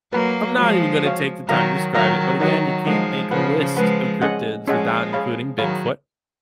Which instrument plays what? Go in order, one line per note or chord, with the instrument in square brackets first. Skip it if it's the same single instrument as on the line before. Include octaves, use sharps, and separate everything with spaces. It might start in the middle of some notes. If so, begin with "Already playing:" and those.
[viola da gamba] F#3 A#3 [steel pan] B4 F#5 B5
[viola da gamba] F3 G#3 [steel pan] F#4 C#5 F5
[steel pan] F#4 C#5 F5
[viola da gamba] D#3 F#3 [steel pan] A#4 F5 A#5
[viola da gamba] D#3 F#3 [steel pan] A#4 F5 A#5
[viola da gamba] D#3 F#3 [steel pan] D#4 A#4 D#5 F#5
[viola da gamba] F3 G#3 [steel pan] D#4 A#4 D#5 F#5
[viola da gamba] C#3 F3 [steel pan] B4 F#5 B5
[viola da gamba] F3 G#3 [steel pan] B4 F#5 B5
[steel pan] C#4 G#4 D#5 F#5
[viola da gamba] F3 G#3 [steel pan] C#4 G#4 D#5 F#5
[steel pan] G#4 C#5 F5 B5
[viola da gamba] D#3 F#3 [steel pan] G#4 C#5 F5 B5